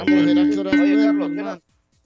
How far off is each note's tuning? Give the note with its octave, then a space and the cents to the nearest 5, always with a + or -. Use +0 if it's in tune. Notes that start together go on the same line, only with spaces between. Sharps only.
D4 +0
D4 -25